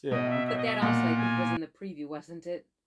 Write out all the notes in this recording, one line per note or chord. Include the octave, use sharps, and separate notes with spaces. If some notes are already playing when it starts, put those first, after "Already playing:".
B2 D#5
E5
E5
D#5
E5
A#2 F#5
G#5